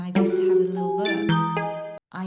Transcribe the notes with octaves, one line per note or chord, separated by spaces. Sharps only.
F#3 G3 F4 A4
F#4 G4
G4 G#5
G#3 E4 G#4 A6 D7
E3 A#5 D#6 G6
G#4 D#5